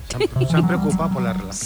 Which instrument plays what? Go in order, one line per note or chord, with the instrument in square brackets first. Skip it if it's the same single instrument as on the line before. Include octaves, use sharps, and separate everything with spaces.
[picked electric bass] C3
E3
F#3
G3
F#3
G3
F#3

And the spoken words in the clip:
Se, han, preocupado por la relación.